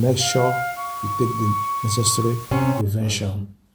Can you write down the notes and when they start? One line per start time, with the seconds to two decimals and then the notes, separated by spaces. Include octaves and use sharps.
0.20 F5
0.76 C#6
2.51 C3 C#4